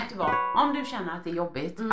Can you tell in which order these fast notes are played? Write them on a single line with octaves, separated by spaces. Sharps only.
F#5 B4 C#5